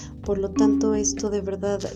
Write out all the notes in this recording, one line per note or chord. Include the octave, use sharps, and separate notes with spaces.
C#4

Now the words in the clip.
Por lo tanto, esto de verdad